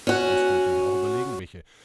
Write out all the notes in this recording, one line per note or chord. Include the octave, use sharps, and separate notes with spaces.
C#4 F#4